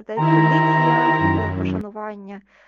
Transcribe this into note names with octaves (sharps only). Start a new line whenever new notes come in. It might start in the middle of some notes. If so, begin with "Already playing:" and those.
D#3 E4 G4 C5 A#5
F#2